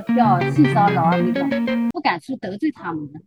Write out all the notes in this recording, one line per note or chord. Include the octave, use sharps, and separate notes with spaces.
A#3
C#3
C#3 G4
C#3
G4
F3
C3 G#4
F3
C5
A#3
C#4 C#5
A#3 C#5
A#3 C5